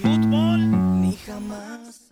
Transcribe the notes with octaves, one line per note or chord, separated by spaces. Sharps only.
A2
F#2